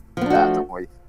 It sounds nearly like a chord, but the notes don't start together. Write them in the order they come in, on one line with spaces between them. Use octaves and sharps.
F3 B3 D4 F#4 A3